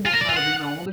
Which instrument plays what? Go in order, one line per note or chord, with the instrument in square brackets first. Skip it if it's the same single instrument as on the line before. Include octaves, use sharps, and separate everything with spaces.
[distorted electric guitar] F4
A#4
D5
F4
F#5